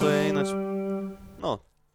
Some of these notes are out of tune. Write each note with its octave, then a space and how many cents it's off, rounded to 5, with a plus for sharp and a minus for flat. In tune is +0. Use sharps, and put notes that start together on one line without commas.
G3 -10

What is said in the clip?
to je ináč, no,